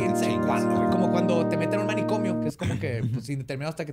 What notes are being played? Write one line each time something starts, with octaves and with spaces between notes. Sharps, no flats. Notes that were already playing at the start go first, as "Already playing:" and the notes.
Already playing: A#2 G3 A#3 D#4 F4